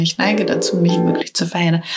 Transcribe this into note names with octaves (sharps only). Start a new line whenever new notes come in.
D4 B4 C#5
F4 G#4 A4 D5
G4 A4 B4 C5
B4
D4 F#4 A4 B4 G5 A5
D#4 E4 G#4 D5 D#5